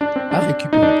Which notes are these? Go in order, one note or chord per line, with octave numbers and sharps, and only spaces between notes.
D4
C4
D4
D4
D#4
D4